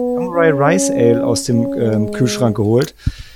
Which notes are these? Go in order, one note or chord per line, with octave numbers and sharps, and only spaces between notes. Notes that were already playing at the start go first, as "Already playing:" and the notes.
Already playing: B3
C#4
C#4
G#3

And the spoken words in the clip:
Samurai Rice Ale aus dem ähm, Kühlschrank geholt.